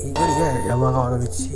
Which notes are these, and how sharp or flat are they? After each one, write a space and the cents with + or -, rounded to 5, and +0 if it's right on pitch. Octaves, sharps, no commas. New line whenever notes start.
A#5 -35